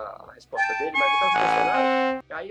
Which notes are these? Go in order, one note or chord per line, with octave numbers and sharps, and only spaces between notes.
G5 A5
G#5 C#6
A1 F#5
C4